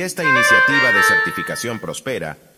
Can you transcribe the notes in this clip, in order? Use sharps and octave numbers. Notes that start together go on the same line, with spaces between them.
C5
D5
C5
A#4
A4